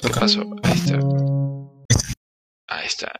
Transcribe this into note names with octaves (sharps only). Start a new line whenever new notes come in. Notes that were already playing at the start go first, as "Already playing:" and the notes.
G#3
F3
C#3